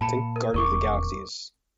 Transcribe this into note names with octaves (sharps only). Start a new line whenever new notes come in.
A#2 A5 B5 C#7
A#4
D#1 E2 C#3 A#4 C#6 D6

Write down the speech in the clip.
I think Guardians of the Galaxy is